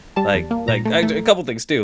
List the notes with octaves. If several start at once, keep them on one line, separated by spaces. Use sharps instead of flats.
G3 A5
E2
A#3
A#2 A#5
A3
A3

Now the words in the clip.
like like a couple things too.